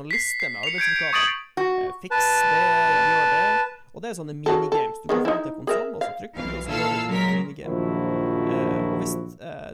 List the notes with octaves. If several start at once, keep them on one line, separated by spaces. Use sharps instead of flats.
B6 C7
C7
C#7 F7
G6 G#6 D7
D7
C#6 D#6 A6 D7 F#7
F#4
B4 A5
C#3 F#4 A4
A4
D#3 G#3 B3
D#4 E4
G#4 A#4 E5
F5
B1 E3 F5
A#2 E3 E4 A4 F5 E6
F#3 G#3 A#4 B6
A#1 F#2 D#3 F3 E4 F#4